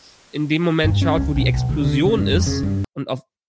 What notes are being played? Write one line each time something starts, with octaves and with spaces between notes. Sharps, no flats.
G2
C#4
C#2
B1
B1
D2
D3
C#3
G2
F2
C#3
G2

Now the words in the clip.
in dem Moment schaut, wo die Explosion ist und auf